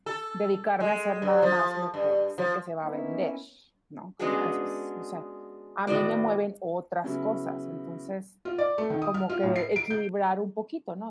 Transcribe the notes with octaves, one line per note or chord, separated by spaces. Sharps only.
A4
G#3
G2
F3
G2
F3
A#3 B3 C#4 D#4 E4
G#3 B3 C#4 D4 F#4 G#4
A2 D#3 B3 F#4 D5
C#3 F#3 B3 C#4 E4
F4
D5
A3
D#3
D#6
F6
F4
A2
C7
D7
G6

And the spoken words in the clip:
Dedicarme a hacer nada más lo que sé que se va a vender, ¿no? Como que eso es, o sea, a mí me mueven otras cosas, entonces como que equilibrar un poquito, ¿no?